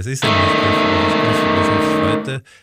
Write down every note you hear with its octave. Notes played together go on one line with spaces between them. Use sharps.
D#3 A3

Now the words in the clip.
Es ist eben nicht kostenlos, es kostet. Was uns zweite